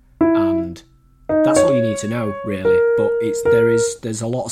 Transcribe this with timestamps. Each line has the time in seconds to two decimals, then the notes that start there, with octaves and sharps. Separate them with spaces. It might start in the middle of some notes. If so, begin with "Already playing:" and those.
0.21 E4
1.29 D#4
1.56 C#5
2.65 A#4
3.45 A#4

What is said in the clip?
and that's all you need to know really but it's there is there's a lot of